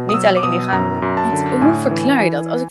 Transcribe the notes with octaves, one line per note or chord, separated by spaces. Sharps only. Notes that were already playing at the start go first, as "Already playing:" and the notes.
Already playing: B2
D#6
F#3 E6
D6
B2 D#6
F#2 A#5
F#2
A5
D3
A2 G#5
E3
E3